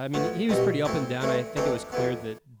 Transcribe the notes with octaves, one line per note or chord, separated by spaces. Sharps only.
A2 F3 B3
C2 B2 G3 C4
A2 E3 B3 C4
G2 E3 A3 C4
F2 E3 A3 C4 D4
F2 E3 B3